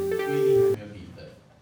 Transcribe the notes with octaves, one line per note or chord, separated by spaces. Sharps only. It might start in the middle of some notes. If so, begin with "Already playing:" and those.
Already playing: G4
A4
G4